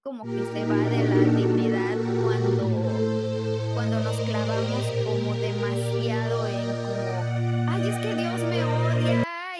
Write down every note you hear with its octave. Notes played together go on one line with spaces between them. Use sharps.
A#2 G4 A#4
D#4 G4
D4 F#4
F#4 A4
A#2
F#4 A4
G4 A#4
A2
A4 C5
A2 C5 D#5
A#4 D5
A#4 D5
G4 A#4
A#2
A#4 D5
A#2 A#4 D5
D#5 G5
A#2 D5 F#5
D#5 G5
D5 F#5
A#2 A#4 D5
C5 D#5